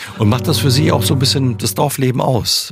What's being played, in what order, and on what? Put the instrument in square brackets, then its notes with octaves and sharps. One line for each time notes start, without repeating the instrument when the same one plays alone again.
[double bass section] G2 A#2 F#3 G3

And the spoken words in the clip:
Und macht das für Sie auch so ein bisschen das Dorfleben aus?